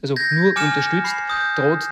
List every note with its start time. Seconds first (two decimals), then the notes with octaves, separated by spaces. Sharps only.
0.16 G6 G#6 A#6
0.56 G#5 D6 F6 C#7 E7
1.04 B5 C7
1.30 D#6 G6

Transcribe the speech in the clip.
also nur unterstützt, droht